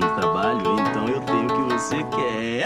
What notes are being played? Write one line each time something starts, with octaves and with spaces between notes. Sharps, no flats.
A3 F#4
A3
A3
A3
C#4
B2 D#4
B2
A3 C#4
A3
A3 D#4
B2
A3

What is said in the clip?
no trabalho? Então eu tenho o que você quer.